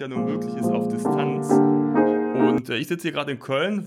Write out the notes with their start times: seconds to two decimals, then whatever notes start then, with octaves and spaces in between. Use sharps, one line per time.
0.16 A#2 F3 G#3
0.60 A#2 F3 G#3
1.05 D3 G3 A#3 D4 G4
1.49 D3 G3 A#3 D4 G4
1.94 A#3 D#4 G#4 C5
2.39 A#3 D#4 G#4